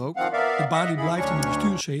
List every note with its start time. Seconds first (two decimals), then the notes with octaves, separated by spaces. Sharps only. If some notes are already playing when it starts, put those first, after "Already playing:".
0.16 D#3 F3 C4 F5 F#5
0.33 B3 A#4 D5 E5 F5
0.73 D#5 E5 F#5
0.97 F#2 E4 G#4 B5
1.17 D2 F#3 C#4 D4 C#5 C#6